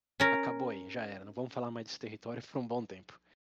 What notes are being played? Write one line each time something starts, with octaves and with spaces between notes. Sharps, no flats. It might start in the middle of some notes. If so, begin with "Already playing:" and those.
C#4 A#4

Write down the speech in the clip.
acabou aí, já era. Não vamos falar mais desse território por um bom tempo.